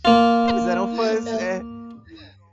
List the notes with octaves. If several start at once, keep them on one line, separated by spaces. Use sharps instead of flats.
A#3 F4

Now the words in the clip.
Eles eram fãs, é.